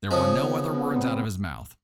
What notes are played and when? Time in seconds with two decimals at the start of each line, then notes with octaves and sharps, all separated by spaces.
0.11 C#3 F3 G#3 C4
0.43 B3
0.74 B3
0.91 B3
0.96 C4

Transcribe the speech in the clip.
There were no other words out of his mouth.